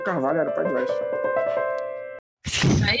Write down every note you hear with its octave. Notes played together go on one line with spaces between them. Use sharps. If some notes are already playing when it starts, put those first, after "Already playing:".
Already playing: C5
E5
D5
C5
B4
D5
D5
C5
C5
E5
D5
C5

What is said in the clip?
Carvalho era o pai do Ash. Aí